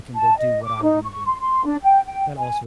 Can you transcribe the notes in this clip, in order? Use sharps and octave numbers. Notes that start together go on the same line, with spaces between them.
A5
D#5
D6
D#4
C#6
C6
C6
D4
G5
G5
G#5